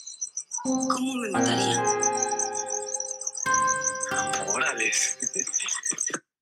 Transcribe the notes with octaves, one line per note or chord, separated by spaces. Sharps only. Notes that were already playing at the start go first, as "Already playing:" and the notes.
C4
A#2 C4 G5 G#5
G#4 C5
C5
G4